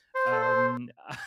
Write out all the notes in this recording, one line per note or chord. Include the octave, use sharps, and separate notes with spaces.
C5
A4
C5